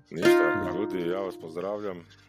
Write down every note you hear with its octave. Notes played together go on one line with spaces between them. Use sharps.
D#4 F4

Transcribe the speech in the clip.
Ništa, ljudi, ja vas pozdravljam.